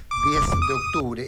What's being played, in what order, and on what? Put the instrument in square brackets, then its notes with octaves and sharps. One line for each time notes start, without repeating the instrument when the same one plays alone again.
[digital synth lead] D6
D#6